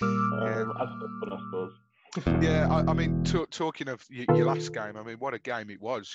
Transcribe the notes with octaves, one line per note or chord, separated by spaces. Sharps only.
A#2 G3 A#3 D6 E6 F6
E1 E2
B2 D#3 F4 A4 B4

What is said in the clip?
Um, yeah. As fun, I suppose. yeah, I, I mean, t- talking of your, your, last game, I mean, what a game it was.